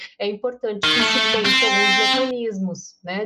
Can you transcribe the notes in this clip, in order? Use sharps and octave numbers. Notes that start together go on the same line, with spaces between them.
D#3
A3
C4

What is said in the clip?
é importante que se pense alguns mecanismos, né?